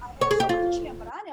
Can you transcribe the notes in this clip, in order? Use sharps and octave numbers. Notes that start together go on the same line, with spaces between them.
C#5
G#4
G4
F4